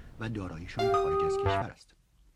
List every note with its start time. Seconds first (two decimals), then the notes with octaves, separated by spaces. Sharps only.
0.79 G4 F5
0.94 D#6
1.45 G2